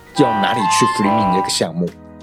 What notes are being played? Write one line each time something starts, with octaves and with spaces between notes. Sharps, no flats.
D3 F3 A3 D4 G5 B5
A5 C6
E3 G3 D4 F4 G5 B5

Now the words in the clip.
要哪里去 free me 这个项目。